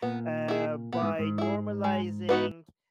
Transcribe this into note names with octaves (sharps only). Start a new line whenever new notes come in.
A#2 B3
E4 G#4
A#2 B3
G#2
G#2
E4 G#4
G#3
B3 D#4 F#4 B4